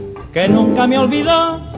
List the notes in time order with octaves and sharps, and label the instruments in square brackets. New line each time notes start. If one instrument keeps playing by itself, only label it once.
[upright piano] D#3 G#3 C4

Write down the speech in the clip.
que nunca me olvidó